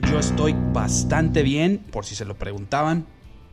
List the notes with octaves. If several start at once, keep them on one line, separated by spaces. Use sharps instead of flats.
B1 F2